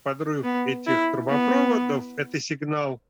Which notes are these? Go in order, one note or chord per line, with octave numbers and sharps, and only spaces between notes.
B3
E4
B3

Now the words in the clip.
подрыв этих трубопроводов– это сигнал